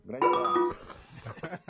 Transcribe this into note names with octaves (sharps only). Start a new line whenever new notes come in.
F4 G#4 B4 B5
D6
D#6
F4 D6